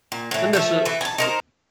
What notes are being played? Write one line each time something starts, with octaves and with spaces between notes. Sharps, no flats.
A#2
A2 E3
F3 A3 E5
E3 B4
G#5 A5
D#4 A#4 C5